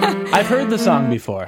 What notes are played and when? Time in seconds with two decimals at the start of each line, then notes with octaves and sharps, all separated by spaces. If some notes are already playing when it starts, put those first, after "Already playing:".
Already playing: F3 G3
0.31 F3 A3
0.77 A3 A#3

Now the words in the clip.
I've heard the song before.